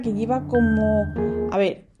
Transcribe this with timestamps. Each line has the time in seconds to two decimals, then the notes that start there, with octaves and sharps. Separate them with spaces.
0.04 F#2 D3
0.53 E2 G6
1.16 D#2 F3 A#3 G#4